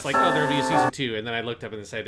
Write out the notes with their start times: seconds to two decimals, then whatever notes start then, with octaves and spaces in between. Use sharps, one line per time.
0.13 C3 A4 C#5
0.72 C3 D4 F#4